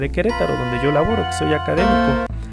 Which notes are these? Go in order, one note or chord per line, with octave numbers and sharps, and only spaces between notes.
B1
F4 B4 A#5
F2 F#5
B1 A3 A#3 F4 A#4 C5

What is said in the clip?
de Querétaro, donde yo laboro, que soy académico.